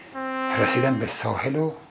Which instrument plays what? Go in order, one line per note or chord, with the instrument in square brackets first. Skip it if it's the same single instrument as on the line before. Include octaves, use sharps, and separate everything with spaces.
[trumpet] C4